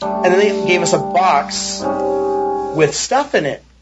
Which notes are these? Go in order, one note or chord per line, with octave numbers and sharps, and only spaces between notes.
G3 A3 D4
G#2 C3 C#4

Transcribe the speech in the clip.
and then they gave us a box with stuff in it,